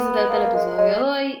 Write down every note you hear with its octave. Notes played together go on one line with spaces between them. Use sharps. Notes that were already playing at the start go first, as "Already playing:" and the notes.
Already playing: B3
A#3
G#3
G#3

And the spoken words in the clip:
se trata el episodio de hoy